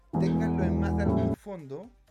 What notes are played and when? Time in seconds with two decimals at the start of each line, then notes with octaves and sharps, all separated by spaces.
0.13 E1 E2 E3
0.60 E1 E2 E3
1.06 A#1 A2 G3 C#4 E4